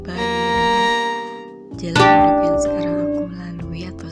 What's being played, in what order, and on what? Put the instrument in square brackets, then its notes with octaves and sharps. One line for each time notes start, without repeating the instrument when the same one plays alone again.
[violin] A#3 A#5
[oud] D4 G4